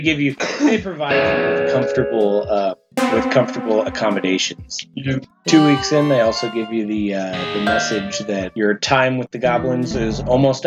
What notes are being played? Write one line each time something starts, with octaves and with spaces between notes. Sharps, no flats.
G#4 B4 C#5 E5
B3 C4
G4 B5
A3 C6
F5
D#2 G#4
D5 F5 G6
E3
F#1 A3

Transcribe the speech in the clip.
give you, they provide you with comfortable, uh, with comfortable accommodations. Two weeks in, they also give you the uh, the message that your time with the goblins is almost